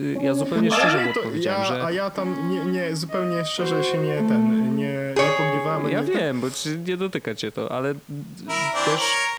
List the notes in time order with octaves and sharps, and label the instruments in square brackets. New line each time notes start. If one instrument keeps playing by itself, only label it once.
[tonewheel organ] C#4
A3
D#5 F5 G#5 A5 D6 E6
B5
[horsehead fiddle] C#4
D#5
F#4 C5
A3
[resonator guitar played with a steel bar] G#4 C#5
[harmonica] E4 A#4
E3 C4 D4
A#4 C#5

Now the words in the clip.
ja zupełnie szczerze ale nie, mu odpowiedziałem, ja, że... A ja tam nie, nie, zupełnie szczerze się nie ten, nie, nie pogniewałem. Ja nie, wiem, bo nie dotyka cię to, ale też